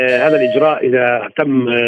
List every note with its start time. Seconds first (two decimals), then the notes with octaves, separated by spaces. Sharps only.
0.09 D#5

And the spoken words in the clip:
هذا الإجراء إذا تم